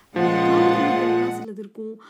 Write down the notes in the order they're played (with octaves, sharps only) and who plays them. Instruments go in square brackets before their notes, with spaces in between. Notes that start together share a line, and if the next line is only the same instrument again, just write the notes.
[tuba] C#2 [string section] A#2 G#3 F#5 [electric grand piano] F3 [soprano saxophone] F4